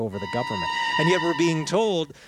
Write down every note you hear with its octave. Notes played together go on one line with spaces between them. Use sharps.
A#5 B5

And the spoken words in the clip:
over the government. And yet, we're being told